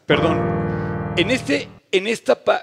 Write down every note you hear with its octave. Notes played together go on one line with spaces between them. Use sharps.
D#1 G2 F3 A#3 C#6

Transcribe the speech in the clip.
Perdón, en este, en esta,